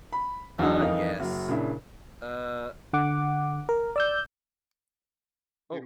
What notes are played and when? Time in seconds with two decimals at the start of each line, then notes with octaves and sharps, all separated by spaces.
0.13 B5
0.59 E2 F#3 D4 D#4
0.80 F2 E3 D#4 A#4 F5
1.20 F#1 F#3
1.48 A#2 C#3 D4 E4
2.93 D3 F#5 D6
3.69 A#4
3.96 D5 E6 G6